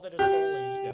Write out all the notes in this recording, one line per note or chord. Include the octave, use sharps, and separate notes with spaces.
G4